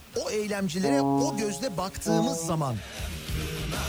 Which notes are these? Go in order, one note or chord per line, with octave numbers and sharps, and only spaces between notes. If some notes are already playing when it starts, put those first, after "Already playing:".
C#3
E3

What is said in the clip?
o eylemcilere o gözle baktığımız zaman